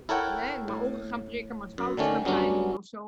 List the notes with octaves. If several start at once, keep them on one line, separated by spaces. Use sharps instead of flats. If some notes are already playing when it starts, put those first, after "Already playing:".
E4 A4 A#4 C#5 F#5 G5
A2
F#2
D3 D#3 A3 C#4 D4
G2 F#3 B3 C#4 D4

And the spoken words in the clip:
hè, mijn ogen gaan prikken, mijn schouders gaan pijn doen of zo.